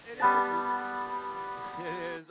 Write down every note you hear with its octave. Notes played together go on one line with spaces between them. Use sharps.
G3 B3 A5